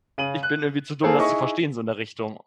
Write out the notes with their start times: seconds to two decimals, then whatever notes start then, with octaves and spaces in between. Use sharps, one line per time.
0.18 C#3 D#7 F#7
0.43 F#6
1.03 A#3 G#4 A4 C5
1.18 D#4 E4 G#4 D#5 C#6